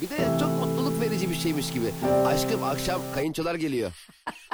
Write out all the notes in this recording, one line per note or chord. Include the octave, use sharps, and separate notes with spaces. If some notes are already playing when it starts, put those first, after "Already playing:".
C3 E3 A3 E4 A4
C3 G3 C4 G4 D5